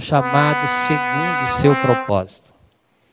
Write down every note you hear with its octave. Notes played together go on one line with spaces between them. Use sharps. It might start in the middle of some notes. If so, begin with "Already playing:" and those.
B3
C4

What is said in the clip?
chamados segundo o seu propósito.